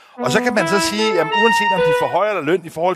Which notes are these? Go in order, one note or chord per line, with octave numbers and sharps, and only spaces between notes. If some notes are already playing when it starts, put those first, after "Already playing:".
B3
E4
A4
A#5
B4